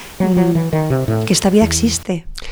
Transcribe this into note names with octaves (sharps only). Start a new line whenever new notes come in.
F#3
F#3
E3
D#3
C3
A2
E2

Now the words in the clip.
mm, que esta vida existe.